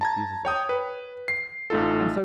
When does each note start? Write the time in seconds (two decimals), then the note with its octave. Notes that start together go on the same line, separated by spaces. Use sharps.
0.01 A5 A#5 G#6
0.45 C#5 G5 D#6
0.69 B4
1.28 C7
1.70 A1 A3 D#4 F4 A4